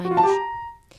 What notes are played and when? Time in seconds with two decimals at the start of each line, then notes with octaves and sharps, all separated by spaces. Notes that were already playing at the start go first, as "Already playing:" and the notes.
0.05 F#4
0.11 F4
0.17 A5
0.23 G4
0.30 A#5